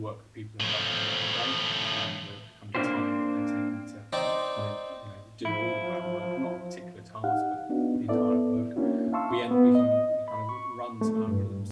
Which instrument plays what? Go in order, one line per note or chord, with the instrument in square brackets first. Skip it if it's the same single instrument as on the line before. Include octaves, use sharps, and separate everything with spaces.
[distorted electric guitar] A2 F3
[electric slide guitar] A#3 C4 D4 F4 G4 C5
[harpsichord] C4 D#4 D5
[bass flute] F3 [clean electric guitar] E4
[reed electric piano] D#4 G4 F5 F#5
B3 D4 D#4 F#4
B3 E4 A4 D5 E5
A#3 C#4 D4 E4 F#4
E5 F5 A5 C6 C#6 E6
B3
D#5
B5
C#6
A3
G2